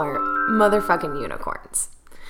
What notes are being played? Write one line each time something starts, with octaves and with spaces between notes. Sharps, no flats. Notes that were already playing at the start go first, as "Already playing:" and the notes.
Already playing: D4 G4 C5 C6 D6 E6
E6
F6
E6 G6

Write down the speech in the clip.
our motherfucking unicorns.